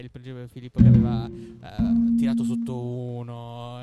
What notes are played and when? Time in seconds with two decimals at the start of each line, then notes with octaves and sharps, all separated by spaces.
0.78 B2 F#3
0.94 F4
1.79 A#3